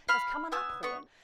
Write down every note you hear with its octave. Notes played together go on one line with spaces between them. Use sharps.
F5 B5 F6
B3 G#5 E6
B3 C#6